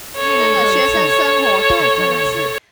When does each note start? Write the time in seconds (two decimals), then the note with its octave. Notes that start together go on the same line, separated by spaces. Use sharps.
0.16 A4 C#5